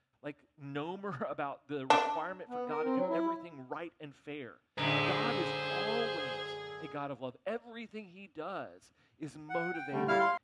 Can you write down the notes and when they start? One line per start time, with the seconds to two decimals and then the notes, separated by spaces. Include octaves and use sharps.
1.90 D4
2.48 B3
2.69 A#4
2.83 C4
2.97 F#3
3.09 E4
4.78 F#2 D3 G#3 G#4 C5 A#5
9.49 F#5
9.74 G5
9.92 D3 G3 A3
10.08 G3 E4 F5 F6
10.20 F5 C6